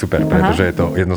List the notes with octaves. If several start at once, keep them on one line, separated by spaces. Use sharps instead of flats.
D#3 A3 C4 D#4
D3 A3 C4